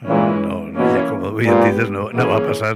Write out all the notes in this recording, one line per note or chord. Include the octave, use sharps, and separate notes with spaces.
A#2 E3 G#3 C#4 E4
B2 E3 A#3 C#4 E4
A#2 G#3 B3 G4
B2 E3 A#3 C#4 G#4